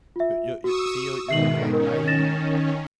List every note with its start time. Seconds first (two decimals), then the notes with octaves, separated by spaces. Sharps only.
0.16 F4 E5
0.64 F#4 C#6 D#6 E6
1.28 G#2 B2 D#3 E5 C7 F#7
1.73 D#3 C#4 A#4
2.08 A6 A#6 E7